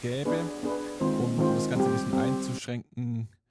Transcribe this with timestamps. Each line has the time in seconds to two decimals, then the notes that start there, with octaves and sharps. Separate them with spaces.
0.25 B3 D4 G#4 B4
0.63 B3 D4 G#4 B4
1.00 D#3 G#3 C4 F4 C5
1.38 D#3 G#3 C4 F4 C5
1.76 G3 C4 G4
2.13 G3 C4 G4